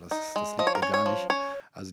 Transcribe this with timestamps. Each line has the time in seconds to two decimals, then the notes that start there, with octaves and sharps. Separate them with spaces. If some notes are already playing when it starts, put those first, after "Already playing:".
0.11 D#4
0.36 G#3
0.59 F3 D#5
0.67 C#5
0.75 A#4
0.82 C#4 C#5
0.94 C#5
1.06 F3
1.30 C#4 C#5